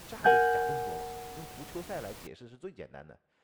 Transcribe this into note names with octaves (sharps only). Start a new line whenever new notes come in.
A#4 F#5 G#5 F#6 G6